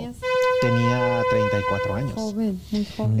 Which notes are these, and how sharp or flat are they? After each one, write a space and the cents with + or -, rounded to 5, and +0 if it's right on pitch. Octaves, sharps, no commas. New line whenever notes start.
B4 +45